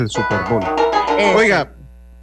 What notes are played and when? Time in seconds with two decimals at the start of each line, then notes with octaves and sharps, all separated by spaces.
0.15 B2 B4
0.31 F#3 B3
0.46 C3
0.61 D#3 F#3
0.77 E3 A#4
0.92 G3 B3 G#4
1.07 D3 A#4
1.23 F#3 A3 A#4